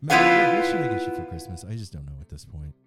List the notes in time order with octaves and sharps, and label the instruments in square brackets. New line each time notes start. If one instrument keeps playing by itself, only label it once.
[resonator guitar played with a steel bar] B3 E4 F4 B4 F5 F#5